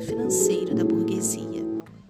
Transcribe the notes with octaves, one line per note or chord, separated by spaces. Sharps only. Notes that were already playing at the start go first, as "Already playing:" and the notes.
Already playing: A2 B4
A4
F#3
G#4
A2